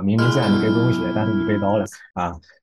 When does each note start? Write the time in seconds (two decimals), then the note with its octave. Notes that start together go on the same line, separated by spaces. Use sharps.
0.19 D3 G#3 E4 F6
0.43 B1 A4